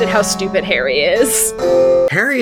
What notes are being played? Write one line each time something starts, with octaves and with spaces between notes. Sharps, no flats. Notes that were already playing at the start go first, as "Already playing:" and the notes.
Already playing: C#3 F#3
G#3
A3
C3 F3